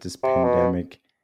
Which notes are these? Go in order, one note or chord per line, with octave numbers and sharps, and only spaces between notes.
C3
B2